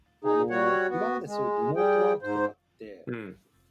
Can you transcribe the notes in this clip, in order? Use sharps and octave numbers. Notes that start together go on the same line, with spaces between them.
D#4 G#4
G3 F#4 C#5 F#5
B3 F#4
G#3
G3 G#4 G5
G#2 C5